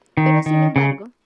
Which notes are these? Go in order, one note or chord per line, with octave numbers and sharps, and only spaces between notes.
D#3
D#3
C#3